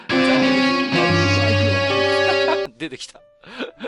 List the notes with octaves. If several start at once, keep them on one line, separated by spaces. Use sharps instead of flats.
D3 C4 F4 D5 G#6
C#4
E3 C#4 F4 D6
G2
G4 D5